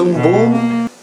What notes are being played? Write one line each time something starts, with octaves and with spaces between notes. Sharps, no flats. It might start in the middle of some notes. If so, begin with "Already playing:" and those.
B2
A#3